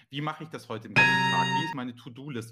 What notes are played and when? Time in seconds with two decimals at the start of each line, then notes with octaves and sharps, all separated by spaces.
0.96 C3 F#3 A#5 G#6 D#7